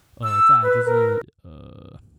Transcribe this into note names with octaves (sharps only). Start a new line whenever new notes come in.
E6
B4
A#4